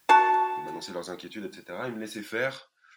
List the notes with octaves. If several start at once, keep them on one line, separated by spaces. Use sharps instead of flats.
F#4 A5